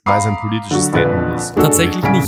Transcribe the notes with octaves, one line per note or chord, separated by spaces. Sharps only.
F5 A#5 B5 D6 D#6 C7
D3 F#3 F#4
A#1 F2 D3 F4 B4 F#6
G#3 D4 F#4 A4
C2 C#3 G#5 B6 D7